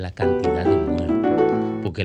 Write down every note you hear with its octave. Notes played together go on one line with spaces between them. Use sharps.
B2 G4 B4
F#3 F#4 A4
F#3 E4 G4
B2 D4
A2 E4
D4 F#4
E3
F#4 A4
A2